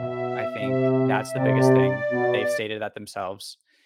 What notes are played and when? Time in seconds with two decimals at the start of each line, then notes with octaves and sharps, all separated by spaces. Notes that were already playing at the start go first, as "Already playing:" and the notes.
Already playing: B2 E5
0.61 C3
1.35 C3 D5
2.11 B2